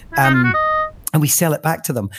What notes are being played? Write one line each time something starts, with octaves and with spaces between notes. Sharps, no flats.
E4
D#4
F4
F#4
D#5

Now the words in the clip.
um and we sell it back to them.